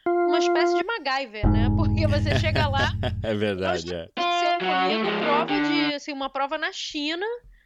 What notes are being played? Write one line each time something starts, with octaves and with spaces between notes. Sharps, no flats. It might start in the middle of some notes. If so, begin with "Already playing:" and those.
F4
F1 G#2
F4
F#3 F#4
A3
F3 G#3
E3 A#3
D3